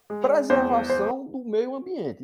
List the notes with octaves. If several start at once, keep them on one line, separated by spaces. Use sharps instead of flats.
G#3
E2 C5
C5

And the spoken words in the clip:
preservação do meio ambiente.